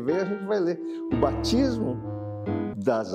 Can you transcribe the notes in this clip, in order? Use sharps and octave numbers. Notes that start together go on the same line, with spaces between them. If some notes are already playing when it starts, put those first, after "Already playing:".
G4 A#4
E4
C#2 A2 D#4
G#2
G2 G#3 B3 E4